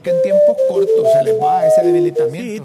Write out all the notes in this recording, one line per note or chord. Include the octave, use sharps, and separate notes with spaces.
C5
D5
C5
G4
A4
E5
A4
F#5
D#5
F4
A#4